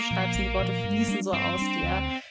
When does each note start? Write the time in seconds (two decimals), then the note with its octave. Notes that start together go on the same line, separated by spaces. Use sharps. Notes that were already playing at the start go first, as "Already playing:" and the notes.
Already playing: A#3
0.11 A#2 F3
0.35 A#1
0.59 A#2 F3
0.84 G2
1.08 G3 D4
1.33 G2 C4
1.58 G3 D4
1.83 D2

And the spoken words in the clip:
schreibst und die Worte fließen so aus dir.